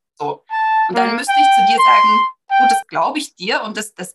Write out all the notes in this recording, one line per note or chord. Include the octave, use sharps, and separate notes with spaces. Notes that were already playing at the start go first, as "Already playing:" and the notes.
A5
A#3
G5
C6
G5